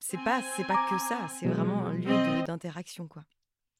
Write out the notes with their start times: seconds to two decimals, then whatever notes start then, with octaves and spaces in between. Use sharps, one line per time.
0.12 C4 G#5
0.70 A#5 D6
1.45 B2 F#3 G#3
2.05 C4 D#5